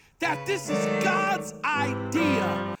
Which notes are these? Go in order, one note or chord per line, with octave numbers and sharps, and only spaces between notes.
C#3 B4
D#3 F#3 G#3 A3 C#5 D5
G#2 C3 E3
G2 C3 F3 G3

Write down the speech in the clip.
that this is God's idea